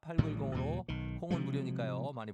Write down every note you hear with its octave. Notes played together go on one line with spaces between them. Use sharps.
A1 A2 D#3 G3
D#2 A#2 C#3 G3
B1 D#3
C3 F3 F#3 G#3